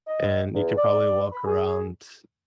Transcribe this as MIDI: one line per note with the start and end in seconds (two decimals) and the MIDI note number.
0.07 0.41 75
0.54 0.76 40
0.77 1.25 74
1.32 1.41 83
1.46 1.84 68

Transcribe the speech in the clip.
and you can probably walk around